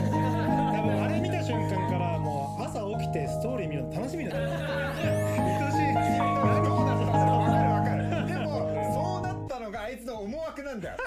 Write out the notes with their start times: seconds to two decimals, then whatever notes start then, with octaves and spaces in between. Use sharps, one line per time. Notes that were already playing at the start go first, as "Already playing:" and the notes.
Already playing: G#1 G#2 A#5
0.13 D#3 A#5
0.48 G#1 G#5
0.83 G#2
1.17 G#1
1.52 D#3 A#5
1.76 A#5
1.88 G#1
2.00 A#5
2.23 D#3 G#5
2.57 D#3
2.93 D#2 F5
3.27 D#2 D#5
3.63 D#3
3.97 D#3
4.33 D#2 C#5
4.68 D#2 C#5
5.03 G#2 D#5
5.38 G#1 G#5
5.73 D#3 G#5
5.96 F5
6.09 G#1
6.20 C#6
6.43 G#2 C#6
6.77 G#1 A#5
7.12 D#3 G#5
7.43 G#5
7.47 G#1 F5
7.83 G#2
8.19 G#1
8.53 D#3 D#5
8.77 G#5
8.88 G#1
8.99 A#5
9.23 G#2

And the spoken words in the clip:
でいや僕あれ見た瞬間からもう朝起きてストーリー見るの楽しみになった愛しい。どうどうなったんだろう。分かる分かる。でも、そうなったのがあいつの思惑なんだよ。